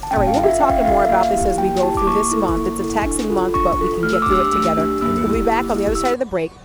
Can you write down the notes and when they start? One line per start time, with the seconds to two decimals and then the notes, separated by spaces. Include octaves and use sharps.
0.03 A5
0.11 C#4 G5
0.27 F5
0.36 F4 A4
0.43 E5
0.60 C#4 G5
0.68 F5
0.77 E5
0.85 F4 A4 F5
1.00 E5
1.09 A#3 F5
1.33 E4 G4
1.58 A#3 G5
1.83 E4 G4 A5
1.97 D6
2.07 A#3 C#6
2.32 E4 A4
2.57 A#3
2.81 E4 A4
3.06 D4
3.30 F4 A4
3.54 D4 C#6
3.79 F4 A4
4.03 A3 F6
4.13 E6
4.22 D6
4.29 D4 G4 E6
4.53 A3 E6
4.77 D4 G4
5.01 A#3 E6
5.27 E4 G4
5.51 A#3
5.75 E4 G4
5.95 E6